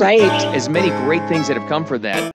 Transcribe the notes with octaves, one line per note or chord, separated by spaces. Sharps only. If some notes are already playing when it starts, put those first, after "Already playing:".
A2 G3 D4
G#2 C#3 A4 C5
C#5 E5
E3 A3 D5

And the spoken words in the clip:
Right. As many great things that have come for that,